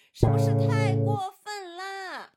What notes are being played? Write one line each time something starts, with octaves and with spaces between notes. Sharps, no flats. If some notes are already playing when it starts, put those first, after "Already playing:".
A2 C#3